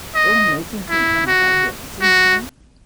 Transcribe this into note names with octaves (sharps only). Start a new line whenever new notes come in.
D#5
E4
F#4
F#4